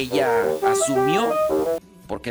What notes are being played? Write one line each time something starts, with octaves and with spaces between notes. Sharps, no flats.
G2
A#4
D#2
G4
E5
G4
A#3
D#5
D#2
E3